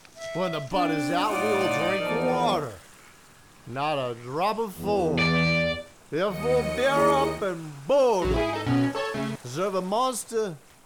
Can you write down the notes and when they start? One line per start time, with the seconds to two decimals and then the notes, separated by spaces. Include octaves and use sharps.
0.17 E5
0.72 C4 D4 D5
1.26 A2 D#4 F4 D5 F#5
1.99 E2 F3 A#4
4.76 E2
5.19 D5
6.27 D#2 D#5 C#7
6.96 E4 G#4 A#5
8.22 A1 F#3
8.34 E4 G#4
8.53 D#4 A4
8.66 B2 C#4
8.95 A4 C#5 A5
9.14 C#3 A3